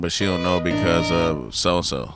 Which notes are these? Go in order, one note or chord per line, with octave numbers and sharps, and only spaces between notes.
B4 D#5
A1 D4 A#4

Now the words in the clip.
but she don't know because of so and so.